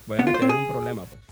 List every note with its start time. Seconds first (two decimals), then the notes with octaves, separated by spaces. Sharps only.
0.19 B3
0.27 F4
0.34 C5
0.42 C4
0.49 G#4